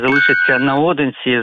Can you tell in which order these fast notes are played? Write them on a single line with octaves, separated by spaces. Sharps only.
C#7 G6 F#6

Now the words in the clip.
залишаться наодинці